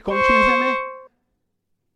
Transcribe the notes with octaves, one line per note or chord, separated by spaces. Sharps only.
C5 C#6